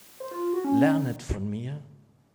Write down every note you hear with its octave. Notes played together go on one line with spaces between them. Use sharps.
C5
F4
F4
F#4
C#4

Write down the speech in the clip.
Lernet von mir,